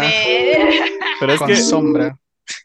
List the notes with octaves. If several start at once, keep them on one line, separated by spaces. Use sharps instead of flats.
F#4 B4 C#5 A5
D#4 E4 D5 D#5 B5
G4
A#5 C6
A#3 G4 E5 E6
C4 D4 D#4 A#4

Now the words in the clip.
tiene. Pero es Con que sombra.